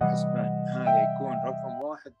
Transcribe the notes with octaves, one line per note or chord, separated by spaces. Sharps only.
C3 E3 G3 D#5 F#5
E5 G5